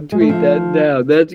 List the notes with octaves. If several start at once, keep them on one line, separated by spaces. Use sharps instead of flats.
G#3
A3
F3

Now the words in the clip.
tweet that now. That's